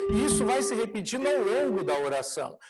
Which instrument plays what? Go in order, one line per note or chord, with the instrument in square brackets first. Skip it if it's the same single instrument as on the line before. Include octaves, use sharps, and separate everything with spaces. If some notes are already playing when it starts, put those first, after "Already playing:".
Already playing: [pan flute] G4
[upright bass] A3
A3
[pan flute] F#4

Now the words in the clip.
E isso vai se repetindo ao longo da oração.